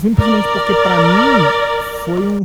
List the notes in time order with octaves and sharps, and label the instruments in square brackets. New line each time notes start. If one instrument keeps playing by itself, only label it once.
[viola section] A#4 D5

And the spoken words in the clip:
filme principalmente porque, para mim, foi um